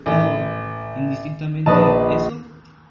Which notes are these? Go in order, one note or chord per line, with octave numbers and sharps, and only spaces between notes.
A1
A#1 D4 B4 D#5 A5 D#6